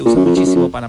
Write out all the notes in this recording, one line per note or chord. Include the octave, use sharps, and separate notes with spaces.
A#2
F#2
F2
F#2
F#2
F2